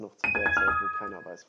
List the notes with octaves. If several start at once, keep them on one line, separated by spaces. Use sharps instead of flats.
D#7
G#6
G#6
F6
D#6